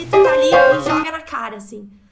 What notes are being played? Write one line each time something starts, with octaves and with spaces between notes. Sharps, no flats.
G4 G#4 D5 D#5
C5
C#4 C5 F5 G5
C#3
D4 D#4